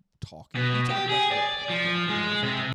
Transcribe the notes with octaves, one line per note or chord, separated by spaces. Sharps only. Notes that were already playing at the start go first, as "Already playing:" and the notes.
B2
G4
G#4
D5
F3
G#3
C3